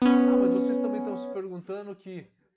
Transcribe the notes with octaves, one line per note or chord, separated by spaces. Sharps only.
B3 C#4